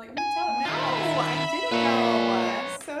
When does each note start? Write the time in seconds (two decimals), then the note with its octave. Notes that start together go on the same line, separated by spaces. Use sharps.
0.18 G#5
0.65 D#3 F4 E5 B5
1.72 A#2 B4 C#5